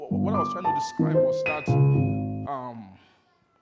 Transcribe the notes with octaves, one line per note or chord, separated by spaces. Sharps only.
G1
D6
A5
D#3
C5
D#7
C#2
G#1